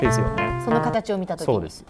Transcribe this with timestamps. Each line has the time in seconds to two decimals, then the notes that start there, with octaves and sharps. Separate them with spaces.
0.05 B2 A3
0.27 C#3
0.38 F4
0.50 C3
0.71 D#3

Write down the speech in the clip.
ですよね。その形を見たとそうです。